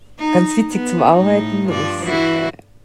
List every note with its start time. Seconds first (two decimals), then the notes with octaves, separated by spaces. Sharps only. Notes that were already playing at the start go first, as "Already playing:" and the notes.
0.19 D#4
0.72 B3
1.16 A2 D#4
1.67 G2 F3 D5
2.04 E3 E4 F#4